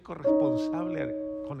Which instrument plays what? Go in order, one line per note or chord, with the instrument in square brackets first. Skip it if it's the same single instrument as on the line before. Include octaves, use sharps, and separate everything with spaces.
[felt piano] D#4 C#5